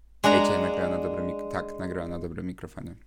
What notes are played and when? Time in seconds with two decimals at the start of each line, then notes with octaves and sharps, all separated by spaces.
0.24 G#3 D4 F#5 A#5